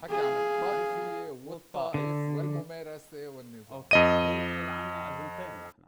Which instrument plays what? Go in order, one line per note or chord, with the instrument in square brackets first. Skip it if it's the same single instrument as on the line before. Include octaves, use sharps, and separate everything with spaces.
[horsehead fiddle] G#4 F5
[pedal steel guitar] D3
[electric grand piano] F2 D#5 D#7